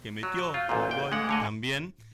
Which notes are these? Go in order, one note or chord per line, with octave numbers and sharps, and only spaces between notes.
F#3
F4 F5 G6
A1 F#2 A#2
G5
G#3 A3 F#5 G#5 D6
D3 C#5 D#5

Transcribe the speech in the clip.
que metió un gol también